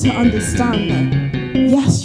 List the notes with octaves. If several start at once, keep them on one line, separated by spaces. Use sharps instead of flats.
G#2
D#2
E2
F2
E3
C3
C#3
B2
C4